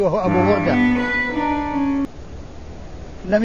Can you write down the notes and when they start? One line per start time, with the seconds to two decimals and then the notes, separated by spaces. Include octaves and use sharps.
0.25 G2 E3
0.66 B3
0.99 B4
1.33 D4 D#4
1.72 C#4